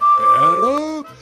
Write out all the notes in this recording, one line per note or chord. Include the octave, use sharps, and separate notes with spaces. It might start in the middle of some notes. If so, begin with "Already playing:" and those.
Already playing: D6
C5
A4